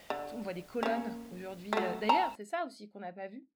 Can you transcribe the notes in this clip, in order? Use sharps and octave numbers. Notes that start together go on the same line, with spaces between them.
D3
A#3 C#4
F#3 A3
A5 A#5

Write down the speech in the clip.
on voit des colonnes aujourd'hui. D'ailleurs, c'est ça aussi qu'on n'a pas vu.